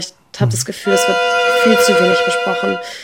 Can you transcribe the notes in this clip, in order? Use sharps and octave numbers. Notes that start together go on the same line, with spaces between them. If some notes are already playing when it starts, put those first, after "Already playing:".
B4 F5